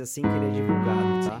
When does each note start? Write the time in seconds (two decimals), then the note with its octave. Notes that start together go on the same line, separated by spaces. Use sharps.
0.23 G#2 B4
0.54 G#4
0.69 F#3
0.83 F#4